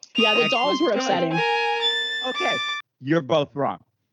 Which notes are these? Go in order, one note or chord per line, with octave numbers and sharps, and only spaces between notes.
D#6 F7
C6
C4
A#4 G#5
A6
D6 A6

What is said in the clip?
Yeah, the dolls were choice. upsetting. Okay. You're both wrong.